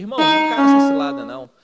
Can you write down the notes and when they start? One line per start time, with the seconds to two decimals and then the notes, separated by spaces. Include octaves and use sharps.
0.18 D#4
0.57 C#4